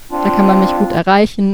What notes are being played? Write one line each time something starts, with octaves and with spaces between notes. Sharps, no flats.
C4 D4 F4